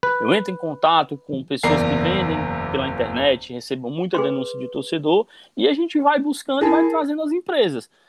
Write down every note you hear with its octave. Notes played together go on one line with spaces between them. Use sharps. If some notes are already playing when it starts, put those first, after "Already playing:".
B4
F#1 E2 A#3 D5 A#5 C7
G#4 B4 C6
E4 G#4 A#4 A5